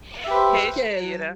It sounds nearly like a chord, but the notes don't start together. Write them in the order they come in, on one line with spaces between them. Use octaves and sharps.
E5 G4 B4 C5